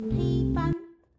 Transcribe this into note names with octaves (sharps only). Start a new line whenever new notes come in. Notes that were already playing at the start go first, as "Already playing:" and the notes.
Already playing: A3
C2 C3
D3